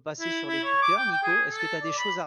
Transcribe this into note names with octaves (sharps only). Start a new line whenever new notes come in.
E4
E4
C#5
D6
G5
G5
G#4
A4
D5
B5